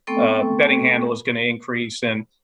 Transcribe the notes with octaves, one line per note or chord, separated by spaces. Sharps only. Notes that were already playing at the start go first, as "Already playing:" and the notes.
A3 B3 C4 A4 G5 C#6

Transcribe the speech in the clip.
uh, betting handle is going to increase, and